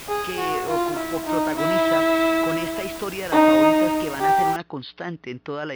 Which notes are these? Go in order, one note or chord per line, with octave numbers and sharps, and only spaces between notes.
G#4
F#4
F4
E4
D#4
E4
D#4
G4